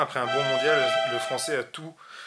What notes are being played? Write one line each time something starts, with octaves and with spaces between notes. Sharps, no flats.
E5 G5